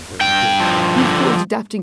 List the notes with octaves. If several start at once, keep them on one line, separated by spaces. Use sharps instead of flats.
G2 G5
F3
D3